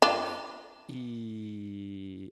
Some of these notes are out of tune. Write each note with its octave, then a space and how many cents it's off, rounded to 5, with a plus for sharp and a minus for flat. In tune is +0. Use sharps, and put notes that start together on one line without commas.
D4 +0 F4 -25